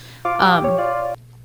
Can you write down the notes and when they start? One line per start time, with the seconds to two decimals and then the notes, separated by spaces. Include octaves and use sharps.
0.25 F4 D6
0.41 G4
0.64 C#5
0.78 F4 D5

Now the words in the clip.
Um,